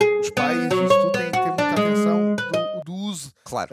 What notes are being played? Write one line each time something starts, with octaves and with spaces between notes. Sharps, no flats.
G#4
B3
F#3
C#5
B3
F#4
D4
G#3
B4
D#5